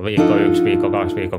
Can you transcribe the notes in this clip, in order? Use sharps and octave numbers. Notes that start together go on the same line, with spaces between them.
F3 D4 D#4 F4 A4 F#5